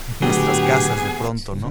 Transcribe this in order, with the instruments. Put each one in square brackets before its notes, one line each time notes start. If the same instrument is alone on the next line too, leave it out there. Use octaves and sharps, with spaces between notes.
[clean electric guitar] A2 D3 F#3 [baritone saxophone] B3 [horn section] G4 [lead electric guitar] G#4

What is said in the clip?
nuestras casas de pronto, ¿no?